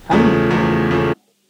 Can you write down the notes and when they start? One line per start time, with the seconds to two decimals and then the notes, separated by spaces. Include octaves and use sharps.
0.11 E2 C#3 F3 A3
0.50 E2 C#3 F3 A3
0.91 C#3 F3 A3